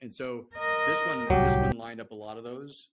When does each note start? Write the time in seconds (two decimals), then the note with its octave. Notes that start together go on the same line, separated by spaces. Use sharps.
0.55 A#4 D#5
1.30 D1 C2 F#3 G3 G4